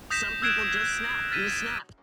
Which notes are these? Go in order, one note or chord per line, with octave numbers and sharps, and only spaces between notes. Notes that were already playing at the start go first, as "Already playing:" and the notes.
D#6 G6 A#6 B6 E7
E6 F#6 G#6 C7 D7 E7
F6 A6 B6 D#7